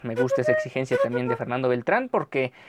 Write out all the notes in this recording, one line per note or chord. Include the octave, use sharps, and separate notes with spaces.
B4
C#5
D#5
B4
C#5
B4
A#4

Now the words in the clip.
Me gusta esa exigencia también de Fernando Beltrán porque